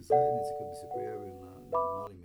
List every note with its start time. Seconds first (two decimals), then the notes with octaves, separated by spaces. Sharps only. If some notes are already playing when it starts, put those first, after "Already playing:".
0.10 A4 D5 F#5
0.91 F#4 B4 F#5
1.72 B4 E5 B5 D6